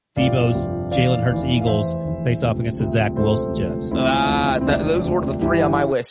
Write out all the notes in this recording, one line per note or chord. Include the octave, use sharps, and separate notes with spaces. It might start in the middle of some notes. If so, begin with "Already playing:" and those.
G1 F2 C3 F3 D5 F5
G1 F2 C3 F3
F1 E2 E3 D5 F5
F1 E2 E3
F5
F1 E2 E3 C5 E5
F1 E2 E3
E1 D2 C3 F3
E1 D2 C3 F3
E1 D2 C3 F3 A4 C5
E1 D2 C3 F3
E1 D2 C3 F3 C4 E4
E1 D2 C3 F3
C4
E1 D2 C3 F3 D4
E1 D2 C3 F3
G1 G2 E3 E4 G4